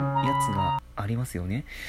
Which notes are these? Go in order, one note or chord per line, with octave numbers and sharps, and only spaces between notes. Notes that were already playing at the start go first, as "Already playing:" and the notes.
Already playing: C#3
A#5
B5
A#5